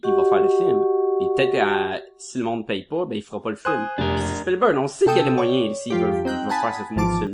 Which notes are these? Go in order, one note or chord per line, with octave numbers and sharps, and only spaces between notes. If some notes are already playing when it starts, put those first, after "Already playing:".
F#4 G4 D#5 F#5 C#6
C5 G#5 D#6 F#6
F1 D4 G4 A#4
C3 A4 G5 D#6 E6
C#5 D5
F2 F4 G4
C4 D#4 G5 F#6
F#5 G#5 A5 B5 D#6
G#1 E2 F3 A5 D6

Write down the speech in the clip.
puis il va faire le film. Puis peut-être euh, si le monde paye pas ben il fera pas le film. Puis c'est Spielberg on sait qu'il y a les moyens s'il veut, faire ce maudit film